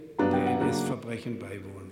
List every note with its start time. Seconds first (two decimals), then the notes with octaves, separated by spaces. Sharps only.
0.19 G2 F#3 B3 D4 A#5
0.33 G5
0.46 F#5
0.60 C#3 F#3 A#3 D4